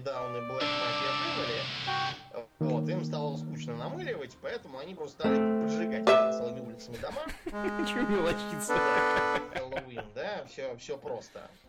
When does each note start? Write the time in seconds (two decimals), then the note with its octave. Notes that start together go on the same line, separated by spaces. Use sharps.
0.16 D5
0.61 C2 D3 D4 E6
1.87 F#4 G5
2.61 D#3 A#3
5.24 A3 C4
6.07 G4 B4 E5
7.53 G#3
8.69 B3 D4 A4 B4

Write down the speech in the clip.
Black Mafia Family, вот, им стало скучно намыливать, поэтому они просто стали поджигать прямо целыми улицами дома. Чего мелочиться? Да, Хэллоуин, да, все, все просто.